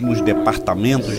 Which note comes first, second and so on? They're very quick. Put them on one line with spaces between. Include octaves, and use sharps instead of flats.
E5 E4 D#4 F#4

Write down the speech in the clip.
nos departamentos